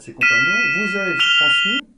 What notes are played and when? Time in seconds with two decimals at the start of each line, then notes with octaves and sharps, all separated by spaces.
0.21 F6 B6 D#7 E7
1.19 F6 F7 G7